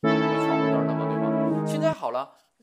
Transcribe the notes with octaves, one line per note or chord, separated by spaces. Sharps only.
D#3 A3 C#4 E4 A4
D#3 G#3 D#4